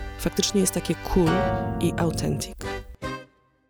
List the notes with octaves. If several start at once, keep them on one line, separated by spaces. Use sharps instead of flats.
B1 F#3 A#3 F#5
G#1 F2 A2